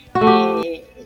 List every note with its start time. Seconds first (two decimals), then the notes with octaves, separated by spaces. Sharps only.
0.15 F#4
0.21 A3
0.27 G4